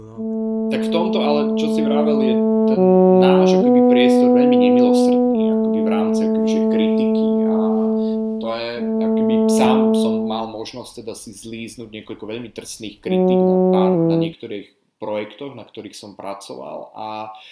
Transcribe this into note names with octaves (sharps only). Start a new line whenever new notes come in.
A3
F#3
B3
A3
A3
F#3
E3